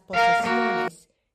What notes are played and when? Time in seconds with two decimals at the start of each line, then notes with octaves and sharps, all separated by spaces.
0.13 A#4 F5
0.42 A#3 F#4